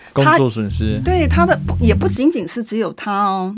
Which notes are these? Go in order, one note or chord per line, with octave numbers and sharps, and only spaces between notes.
E1
C3
D#2
E2
F#3
D3
F1
E2
G2